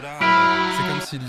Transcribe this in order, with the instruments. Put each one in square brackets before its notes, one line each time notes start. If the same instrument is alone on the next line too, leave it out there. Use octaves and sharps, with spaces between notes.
[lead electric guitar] F#3 [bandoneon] E4 [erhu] B5 [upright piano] F6 B6 D7